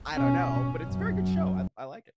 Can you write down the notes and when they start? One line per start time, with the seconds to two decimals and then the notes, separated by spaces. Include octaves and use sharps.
0.15 B2 C#4
0.87 F#2